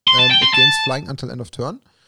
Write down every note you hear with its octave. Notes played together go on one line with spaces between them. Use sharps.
C6
A5
G5
C6
A5